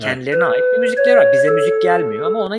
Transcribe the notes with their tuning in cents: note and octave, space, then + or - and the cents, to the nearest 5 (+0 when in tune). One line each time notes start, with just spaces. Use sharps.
B4 +30
C#5 +5
A4 -5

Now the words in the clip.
Kendilerine ait bir müzikleri var. Bize müzik gelmiyor ama ona